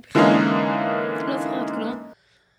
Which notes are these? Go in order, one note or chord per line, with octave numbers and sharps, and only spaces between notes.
D3 E3 G#3 A#3 C#4 D#4